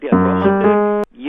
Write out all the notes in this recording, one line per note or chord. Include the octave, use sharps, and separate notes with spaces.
F#2
G3
G#3